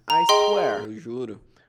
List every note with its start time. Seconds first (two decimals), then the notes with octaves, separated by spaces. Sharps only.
0.10 A#5
0.29 G#4 D#5 G5 C6